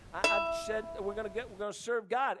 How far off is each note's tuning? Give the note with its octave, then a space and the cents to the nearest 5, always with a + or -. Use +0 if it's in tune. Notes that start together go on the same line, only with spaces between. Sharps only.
E4 +0 E5 +15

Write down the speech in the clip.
I, I said we're going to get we're to serve God.